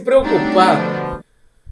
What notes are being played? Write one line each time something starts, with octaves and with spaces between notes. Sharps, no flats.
F#3 G3 A3 C4 D4 D#4
B2 D3 F3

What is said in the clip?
preocupar?